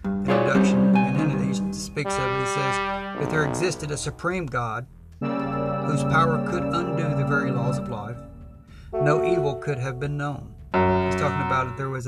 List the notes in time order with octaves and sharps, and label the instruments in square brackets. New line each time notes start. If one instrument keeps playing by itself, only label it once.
[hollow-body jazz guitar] G2
F4 F#4 G#4 C#5 D5
G3 C4 C#4 G4
B2 G#5
D2 D#3
G2
[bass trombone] G3
B1
[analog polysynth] C#3 G3 A#3 D5 E6
[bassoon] A3 [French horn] F#4
[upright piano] F#2